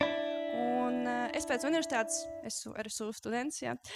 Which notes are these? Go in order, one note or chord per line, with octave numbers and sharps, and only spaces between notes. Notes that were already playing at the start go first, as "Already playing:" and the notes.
D4 E4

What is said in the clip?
Un uh, es pēc universitātes, es esmu students, jā,